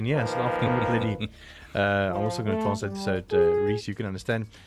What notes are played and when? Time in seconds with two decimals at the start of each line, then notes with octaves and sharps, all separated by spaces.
0.13 D#3 F3 A#3 B4
2.09 F3
2.46 A3
2.81 G3
3.31 G#4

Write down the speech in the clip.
nee in Suid-Afrika moet hulle die uh I'm also going to translate this out uh, Reese you can understand